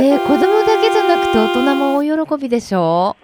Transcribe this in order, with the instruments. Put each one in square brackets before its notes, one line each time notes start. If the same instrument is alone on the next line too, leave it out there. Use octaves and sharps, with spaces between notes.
[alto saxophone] F4 [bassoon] G4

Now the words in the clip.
えー、子供だけじゃなくて大人も大喜びでしょ？